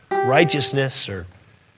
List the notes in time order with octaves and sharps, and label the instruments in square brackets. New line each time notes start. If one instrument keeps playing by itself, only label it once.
[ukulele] G4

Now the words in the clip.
righteousness or